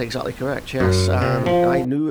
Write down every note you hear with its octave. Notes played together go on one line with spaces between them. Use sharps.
F#2
C3
F3